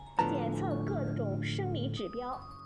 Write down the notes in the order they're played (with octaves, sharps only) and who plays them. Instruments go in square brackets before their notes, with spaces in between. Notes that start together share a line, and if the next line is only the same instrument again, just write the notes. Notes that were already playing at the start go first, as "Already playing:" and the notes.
[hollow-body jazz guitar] A2 D3 F3 B3 A5 A#5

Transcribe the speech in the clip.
检测各种生理指标，